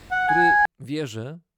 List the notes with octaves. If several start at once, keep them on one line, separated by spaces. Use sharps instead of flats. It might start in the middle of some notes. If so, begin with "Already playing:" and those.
F#5
G#5